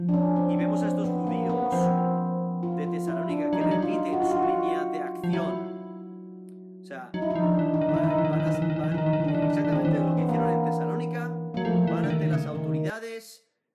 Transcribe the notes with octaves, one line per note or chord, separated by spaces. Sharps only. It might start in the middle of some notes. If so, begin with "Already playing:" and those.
Already playing: F3
D4
C#4
C4
D4
C#4
C4
B3
A#3
B3
F3 C4
F4
F4
E4
D4
F#3 D#4
F3
F#3
F4
F#4
F4
F#4
F4
F3
F#3 E4
F#3 D#4
E4
D#4
F3
D4
E3
D#4
D#3
E3
D#3 E4
E3 D#4
D#3
E3
D#3
E3
D#3
E3
D#3
E3
D#3
E3
D#3
E3
D#3 D#4
E3
D#3
E3
D#3 D4
E3
D#3
E3
D#3 D4
E3
D#3 C4
E3 C#4
B3
A#3
F#3 A#3
F3 A3
E3
D3
D#3
C#3
D#3